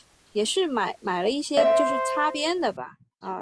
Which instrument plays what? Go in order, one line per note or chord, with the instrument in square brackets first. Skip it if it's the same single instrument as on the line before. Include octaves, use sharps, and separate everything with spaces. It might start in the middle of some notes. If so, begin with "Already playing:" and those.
[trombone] C5 [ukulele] E5